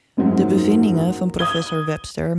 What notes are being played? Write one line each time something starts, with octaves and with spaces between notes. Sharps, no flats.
F#1 G#2 F3 F#3
D#6 G#6 G7